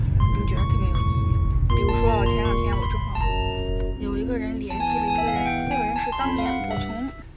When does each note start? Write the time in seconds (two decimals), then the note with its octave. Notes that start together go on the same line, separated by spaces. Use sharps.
0.20 A2 C6
0.57 C#6
0.95 C#6
1.70 A#2 C6
1.89 A5
2.07 A#5
2.26 C6
2.45 C#6
2.73 B5
2.82 C6
3.15 A5
3.21 F#2 A#5
3.96 F2
4.70 E2 A5
4.80 G#5
4.90 A5
5.08 G#5
5.18 E5
5.28 F5
5.36 F#5
5.46 G5
5.71 G#5
5.96 A5
6.12 C6
6.20 F2 B5
6.38 F5
6.46 F#5
6.59 G2
6.71 E5